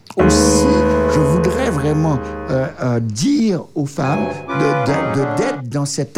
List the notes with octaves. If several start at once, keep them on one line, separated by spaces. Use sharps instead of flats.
D#2 G#3 A3 B4
D2 G2 F#3 G#5
C#4 F4 B4 D6
F2 F#3 C#4 D#4 G#4
D3 C#4 D4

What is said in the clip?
aussi, je voudrais vraiment euh, euh, dire aux femmes de de- de- d'être dans cette